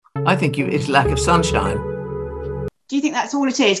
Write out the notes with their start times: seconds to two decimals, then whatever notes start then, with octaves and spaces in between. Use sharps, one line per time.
0.16 C#3 A4
0.60 F#3
1.05 D2 G#4
1.29 B4
1.35 A4
1.51 D2
1.66 B4